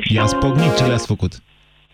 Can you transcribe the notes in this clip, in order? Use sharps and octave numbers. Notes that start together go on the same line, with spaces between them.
C#4 F4 C5 C6
G#3 A#3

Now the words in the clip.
I-ați pognit? Ce le-ați făcut?